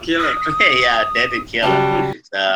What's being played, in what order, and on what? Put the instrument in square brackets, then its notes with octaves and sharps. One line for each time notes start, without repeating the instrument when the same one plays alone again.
[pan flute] D#6
[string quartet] C#3 F#3 G3 [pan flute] A5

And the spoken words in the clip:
killer. yeah, dirty killer. So